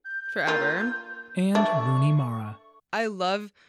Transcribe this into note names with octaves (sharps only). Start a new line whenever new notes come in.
G6
A#3 F4
D4 A4 E5 C#6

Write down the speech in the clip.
forever. And Rooney Mara. I love